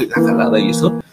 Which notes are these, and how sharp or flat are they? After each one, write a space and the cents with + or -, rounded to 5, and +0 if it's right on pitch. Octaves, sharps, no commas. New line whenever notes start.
E3 -5 A#3 +0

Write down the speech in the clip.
y la jalada y eso,